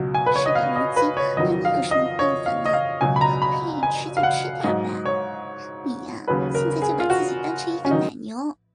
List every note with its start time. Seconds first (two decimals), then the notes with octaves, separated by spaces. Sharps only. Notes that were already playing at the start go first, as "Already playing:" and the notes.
Already playing: C#2 B2 F#3
0.14 G#5
0.26 B4
0.36 C#5
0.46 D#5
0.55 F5
0.76 D#5
0.96 B4
1.17 C#5
1.37 F2 D#3 F#3 D#5
1.65 F5
1.91 D#5
2.19 C#5
2.46 F5
2.65 D#5
2.73 F5
3.01 C#2 B2 F#3 G#5
3.16 B5
3.21 A#5
3.42 B5
3.83 G#5
4.17 F5
4.23 F#5
4.64 G#2 F#3 D#5
5.06 C#5
6.28 D#2 C#3 F#3 B4
6.55 A#4
6.82 G#4
7.00 F4
7.10 F#4
7.85 C#4
7.91 D#3 F#3 D#4